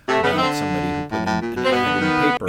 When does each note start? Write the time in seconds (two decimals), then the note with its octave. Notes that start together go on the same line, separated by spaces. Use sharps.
0.08 C3 A3
0.23 C#3 B3
0.34 D#3
0.38 D3 C4
1.11 A2
1.26 A2
1.41 A#2
1.56 B2
1.64 C4
1.71 B2 B3
1.85 D3
2.01 D#3